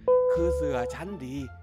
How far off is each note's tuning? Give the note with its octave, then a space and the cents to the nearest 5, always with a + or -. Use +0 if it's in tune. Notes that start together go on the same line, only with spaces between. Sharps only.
B4 +30